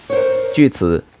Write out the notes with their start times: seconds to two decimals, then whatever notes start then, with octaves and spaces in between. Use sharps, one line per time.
0.10 C#5
0.13 C5
0.15 A#4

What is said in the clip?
据此，